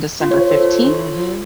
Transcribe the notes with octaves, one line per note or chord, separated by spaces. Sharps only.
F4
C#5
C5
A4
F4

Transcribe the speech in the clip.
December 15th Mm-hmm.